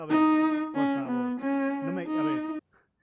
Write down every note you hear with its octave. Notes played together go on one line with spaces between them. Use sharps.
D#4
C#4
B3
C#4
D#4